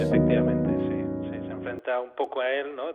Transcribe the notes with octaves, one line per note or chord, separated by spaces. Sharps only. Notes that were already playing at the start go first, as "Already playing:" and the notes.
Already playing: D#2 D#3 F#3 B3 A#4 B4 C#5 D#5
D#2 D#3 F#3 B3 B4 D#5
B4 D#5
B4 D#5
G#2 F#3 C#4